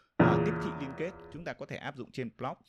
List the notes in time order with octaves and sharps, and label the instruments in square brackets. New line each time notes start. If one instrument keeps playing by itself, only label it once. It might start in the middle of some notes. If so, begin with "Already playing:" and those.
[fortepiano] E2 A#2 C#3